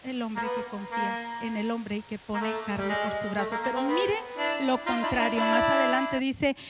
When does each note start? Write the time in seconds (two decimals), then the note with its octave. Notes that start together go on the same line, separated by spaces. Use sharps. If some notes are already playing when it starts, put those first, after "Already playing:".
0.36 A#3
0.43 B3
0.92 A#3
2.34 A#3
2.41 A3
2.78 G3
2.89 G#3
3.38 A3
3.51 A#3
3.63 A#3
3.76 C4
3.88 B3
4.37 D4 E4
4.86 D#4 F4
5.02 D4 E4
5.19 D4 E4
5.36 D4 E4